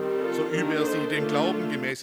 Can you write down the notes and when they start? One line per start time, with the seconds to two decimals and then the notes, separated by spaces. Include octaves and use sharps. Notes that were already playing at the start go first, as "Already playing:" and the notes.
Already playing: D#3 G3 C4
0.19 F4 A4
0.51 D#3 A#3 D4 G4 A#4
0.83 A4 C5
1.15 D3 A3 D4 F4 A4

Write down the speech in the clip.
so übe er sie dem Glauben gemäß.